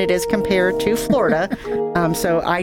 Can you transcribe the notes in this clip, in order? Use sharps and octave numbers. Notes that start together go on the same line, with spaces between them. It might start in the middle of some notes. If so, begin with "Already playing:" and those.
Already playing: A#4
C3 D#3 A#3
D#3 A#3 G#4
A#4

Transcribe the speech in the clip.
it is compared to Florida. um, so I